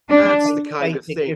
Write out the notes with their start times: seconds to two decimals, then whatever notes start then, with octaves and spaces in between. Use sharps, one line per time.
0.10 D4